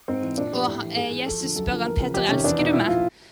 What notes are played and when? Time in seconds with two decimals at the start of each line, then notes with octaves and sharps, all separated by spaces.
0.08 G#2 C4
0.22 E3
0.38 A#2 D4
0.53 F3 G4
0.67 A2
0.82 E3
0.97 G#2 G#4
1.11 E3
1.26 F2 A4
1.41 D3 F3
1.56 F#2 A4
1.70 D3 F3
1.84 E2 A#4
2.00 C#3 F3
2.14 F2 G4
2.29 C3 D#3 C#4
2.44 E2 D4
2.58 B2 D#4
2.73 A#2 E4
2.88 F3 F4